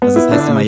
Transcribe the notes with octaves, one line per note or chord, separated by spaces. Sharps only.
B3
E4
D4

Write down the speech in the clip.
Also es das heißt ah, immer, okay.